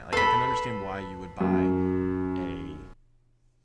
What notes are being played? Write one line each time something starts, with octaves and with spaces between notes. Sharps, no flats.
A4 B4 B5 C7
F#2